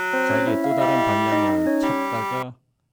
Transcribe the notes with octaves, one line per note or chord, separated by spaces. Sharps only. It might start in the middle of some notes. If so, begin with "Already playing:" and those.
Already playing: F#3
C4 C5
C#4 C#5
E4 E5
F5
E5
G3 D#5
E4 E5
D#4 D#5
D#4 D#5
C#4 C#5
G3